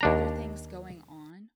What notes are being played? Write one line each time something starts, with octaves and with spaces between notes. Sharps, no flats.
D#2 D4 A#5